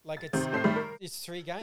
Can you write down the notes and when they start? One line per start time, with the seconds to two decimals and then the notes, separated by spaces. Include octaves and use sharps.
0.17 A6
0.33 C3 D#3 C4
0.52 A2 C4 A4 C5 G6 C7
0.64 D#3 G3 A3
0.76 A#4